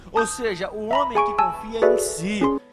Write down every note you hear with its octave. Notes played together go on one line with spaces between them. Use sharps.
A5 D#6 G6
E5 A#5 B5
G#4 G#5 C#6 D7
G#5 A5 E6
F#4 G#4 A4 B4 D5 E5
C#4 G#4 C6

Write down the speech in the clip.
Ou seja, o homem que confia em si,